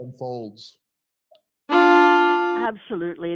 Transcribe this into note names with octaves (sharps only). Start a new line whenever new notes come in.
D4 F4